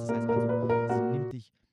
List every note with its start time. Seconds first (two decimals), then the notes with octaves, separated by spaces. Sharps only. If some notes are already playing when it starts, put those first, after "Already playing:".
Already playing: A#2
0.09 A#3 A#4
0.29 A#4
0.36 A#2
0.49 B4
0.63 A#2
0.70 A#4
0.89 A#3 F#4